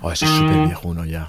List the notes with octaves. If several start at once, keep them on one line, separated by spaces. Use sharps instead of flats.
D#3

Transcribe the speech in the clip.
Oh, eso es súper viejuno ya.